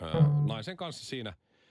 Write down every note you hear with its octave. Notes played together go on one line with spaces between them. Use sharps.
E3
D3